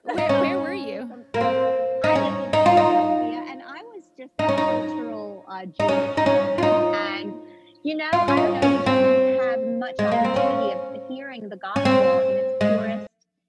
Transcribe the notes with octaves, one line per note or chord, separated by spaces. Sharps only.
D#4
C#4
A#3
C4
D#4
C#4
D#4
F4
D#4
D#4
C#4
D#4
D#4
C#4
D#4
C#4
F4
D#4
F4
C#4
D#4
C#4
C4
G#3
A#3
C4
C#4
C#4
C4
G#3